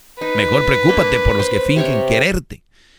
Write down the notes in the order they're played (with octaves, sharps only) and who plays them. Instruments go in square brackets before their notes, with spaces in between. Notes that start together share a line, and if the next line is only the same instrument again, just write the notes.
[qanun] D#4 [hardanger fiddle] B4
[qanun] A#3 D4
C5 C6
C3 C#5 G5